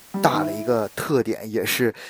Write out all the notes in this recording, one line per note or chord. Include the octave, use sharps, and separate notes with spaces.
G3
B3
D#3
E4